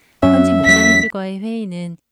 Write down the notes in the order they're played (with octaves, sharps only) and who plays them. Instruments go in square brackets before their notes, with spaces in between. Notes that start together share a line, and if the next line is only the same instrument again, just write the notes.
[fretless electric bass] F#2 F#3 [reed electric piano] C#4 [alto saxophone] E5
[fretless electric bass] E2 F#3 A3 [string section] B6